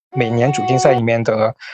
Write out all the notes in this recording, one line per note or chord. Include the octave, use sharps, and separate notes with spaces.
F#4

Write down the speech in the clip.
每年主竞赛里面的，